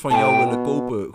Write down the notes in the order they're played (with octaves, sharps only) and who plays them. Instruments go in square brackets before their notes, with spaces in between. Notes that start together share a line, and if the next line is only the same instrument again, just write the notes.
[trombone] A2 [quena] G5 A5
[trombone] B2